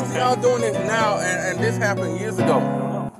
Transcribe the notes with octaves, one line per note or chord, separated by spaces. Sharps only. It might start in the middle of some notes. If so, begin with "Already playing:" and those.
Already playing: B2 G3 A#3 D4
G4
G#4
C5
C#5
E2 C3 E3 G3 B3 D5
D#5
D5
A#2 F#3 B3
C#5
C#3 E3 G#3 B3